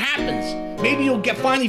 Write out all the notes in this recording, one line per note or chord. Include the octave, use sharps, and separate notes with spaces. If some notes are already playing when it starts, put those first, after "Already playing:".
F#3 A#3 D#4 F#4 A#4
A#2 G#3 C#4
C#3 F3 C4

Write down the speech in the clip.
happens. Maybe you'll get finally